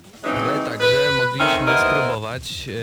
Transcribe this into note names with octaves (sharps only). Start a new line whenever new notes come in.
C#3 E3 F#3 G#3 C4 D#4
B4
D#3 A3 C4 C#4 D#4
D#2 B3 E4 A#4 C5 D#5